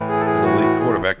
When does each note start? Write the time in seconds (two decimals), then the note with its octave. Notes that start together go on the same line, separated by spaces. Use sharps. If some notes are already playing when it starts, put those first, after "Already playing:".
Already playing: A2 E3
0.09 G#4
0.20 A4
0.26 G#4
0.44 F#4
0.61 F#4
0.79 G#4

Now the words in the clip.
an elite quarterback.